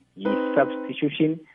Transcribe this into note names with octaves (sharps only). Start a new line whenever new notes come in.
C4 D#4 B4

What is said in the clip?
yi-substitution